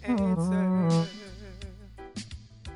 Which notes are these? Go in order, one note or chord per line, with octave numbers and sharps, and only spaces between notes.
B3
G3
F#3
E3
F#3
E3